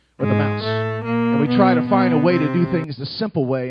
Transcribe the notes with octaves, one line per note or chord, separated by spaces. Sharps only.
G#2 G#3
A2 A3
A#2 A#3
B2 B3
B2 B3
C3 C4